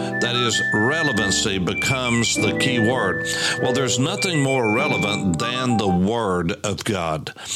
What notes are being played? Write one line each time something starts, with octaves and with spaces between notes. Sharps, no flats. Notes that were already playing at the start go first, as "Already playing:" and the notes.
Already playing: B2 G3 E4
A6
E6
A6
D2 D3 G3
D7
D7
B6
D7
A2 E3 B3 D4 D7
B6
A6
A6
B2 B3 G4 B4 D5
D7
B6
D7
D7
D3 G3 D4
D6
D6
G5
G5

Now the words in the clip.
that is, relevancy becomes the key word. Well, there's nothing more relevant than the Word of God.